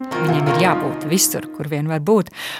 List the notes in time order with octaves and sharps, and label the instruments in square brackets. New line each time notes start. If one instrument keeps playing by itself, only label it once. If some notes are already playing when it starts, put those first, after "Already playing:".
Already playing: [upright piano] C4
[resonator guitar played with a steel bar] D#3 A#3 F4
[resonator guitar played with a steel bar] C3 [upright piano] F4
[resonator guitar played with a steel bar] D#3 A#3 F4
[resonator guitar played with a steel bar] F3 [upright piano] D#4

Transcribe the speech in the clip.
viņiem ir jābūt visur, kur vien var būt.